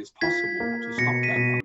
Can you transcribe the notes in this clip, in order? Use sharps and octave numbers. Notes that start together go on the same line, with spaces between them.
F4 G#6 B6
A#3
B2 A#6 C#7
B6 D#7
B2